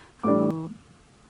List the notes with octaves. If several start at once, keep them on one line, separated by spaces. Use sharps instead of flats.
A2 G3 D4 D6